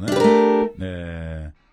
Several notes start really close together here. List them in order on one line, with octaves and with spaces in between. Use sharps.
D4 G4 B4 A#4 A3